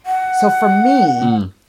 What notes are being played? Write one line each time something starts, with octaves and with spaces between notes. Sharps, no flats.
F#5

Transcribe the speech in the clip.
So for me, mm.